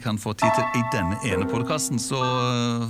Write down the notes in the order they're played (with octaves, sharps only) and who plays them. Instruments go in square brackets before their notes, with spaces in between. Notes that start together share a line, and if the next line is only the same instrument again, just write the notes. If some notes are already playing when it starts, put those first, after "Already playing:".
[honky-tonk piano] E5 A5 C#6
[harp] C4 A#4
D6 G6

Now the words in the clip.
kan få tid til i denne ene podkasten. Så eh,